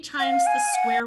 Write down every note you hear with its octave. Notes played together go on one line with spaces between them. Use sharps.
F#5
F5
G#5
F#5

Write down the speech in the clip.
times the square